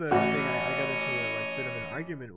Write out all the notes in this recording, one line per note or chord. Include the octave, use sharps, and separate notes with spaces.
A1 F#4 C#5 D#5